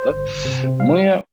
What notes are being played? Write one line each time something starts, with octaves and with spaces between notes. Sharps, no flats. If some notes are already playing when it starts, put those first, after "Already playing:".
Already playing: C5
G1
G1
C3
C3
G3 F5
G3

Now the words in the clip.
Да? Мы, э,